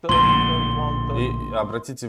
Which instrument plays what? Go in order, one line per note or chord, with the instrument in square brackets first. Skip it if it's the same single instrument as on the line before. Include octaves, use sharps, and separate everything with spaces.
[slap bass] A#1 A2 D3 [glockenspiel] C6 G7